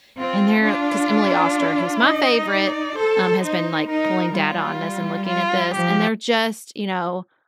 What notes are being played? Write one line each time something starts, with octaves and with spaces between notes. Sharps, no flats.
C4 F4
D4 F4
D#4 D#5
D5
A4 C5
D#4 C5
D#4 A#4
G3 F4
F4
F3 G4